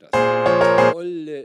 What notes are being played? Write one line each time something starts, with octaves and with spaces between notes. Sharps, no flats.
A#2 G#4 C5
F3 C#5
A#4 C#5
A#2 G#4 C5